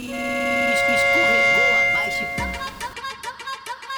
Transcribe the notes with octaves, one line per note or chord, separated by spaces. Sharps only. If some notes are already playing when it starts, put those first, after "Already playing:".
C#5 F5